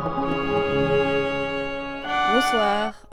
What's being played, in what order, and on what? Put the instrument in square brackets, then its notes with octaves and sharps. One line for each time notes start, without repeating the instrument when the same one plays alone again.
[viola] C#4 C#5 [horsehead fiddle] G#4
[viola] D4 D5 [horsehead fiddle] F#5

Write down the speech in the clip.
Bonsoir.